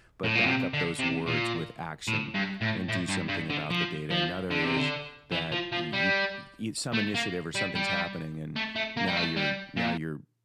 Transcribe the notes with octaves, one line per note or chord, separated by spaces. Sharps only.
A2
A#2
C3
D3
C3
A#2
A2
G2
A2
A2
G2
G2
D3
F3
F3
D3
C3
D3
E3
F3
F3
G3
A3
A#3
G3
G3
A3
A3
A#3
G3
A3
G3
A#2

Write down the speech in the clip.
but back up those words with action and do something about the data. Another is that you some initiative or something's happening, and now you're now you're